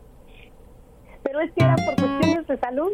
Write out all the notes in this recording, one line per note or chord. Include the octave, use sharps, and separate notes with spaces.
C3
F5
C#4
E4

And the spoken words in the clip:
Pero es que era por cuestiones de salud.